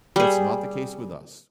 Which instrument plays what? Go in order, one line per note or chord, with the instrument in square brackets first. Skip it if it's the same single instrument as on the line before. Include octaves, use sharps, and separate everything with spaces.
[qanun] G3 G#4